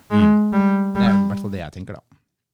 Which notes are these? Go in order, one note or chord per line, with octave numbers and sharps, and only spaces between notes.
G#3
G3
G3